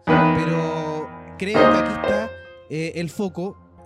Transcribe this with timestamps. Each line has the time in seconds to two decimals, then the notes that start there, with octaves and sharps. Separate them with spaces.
0.07 E2 D#3 B4 F#6
1.54 D#2 D#4 C5 D#5
2.04 C5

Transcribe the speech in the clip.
Claro. Pero creo que aquí está eh, el foco.